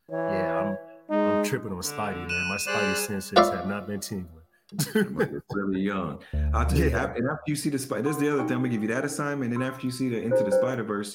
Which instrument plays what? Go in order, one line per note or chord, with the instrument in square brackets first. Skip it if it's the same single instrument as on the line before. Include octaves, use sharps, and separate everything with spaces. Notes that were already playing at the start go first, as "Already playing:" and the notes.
[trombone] E3 [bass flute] C#5
[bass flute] G#3 [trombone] D#4
[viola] D3
[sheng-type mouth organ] F#6 [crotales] D#7 E7
[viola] G3 G#4 [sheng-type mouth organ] C5 D5 F#6
[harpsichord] F4 B4 C#5 D5 E5 F5
[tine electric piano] D2
[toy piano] A4 F#5 C6
D#4 D5 E5 G5 C#6
C#4
C6 E6
D4 E4 F#4 G#4 A4 C5
B4 C5 D5 G5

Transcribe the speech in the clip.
yeah, I'm I'm tripping on Spidey, man. My Spidey senses have not been tingling. really young. I'll tell yeah. you, after, and after you see the Spider, this is the other thing. I'm gonna give you that assignment, and after you see the Into the Spider Verse,